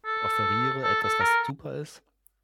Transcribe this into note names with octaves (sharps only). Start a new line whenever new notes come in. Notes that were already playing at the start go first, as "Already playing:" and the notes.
A4
A4
A4
A#4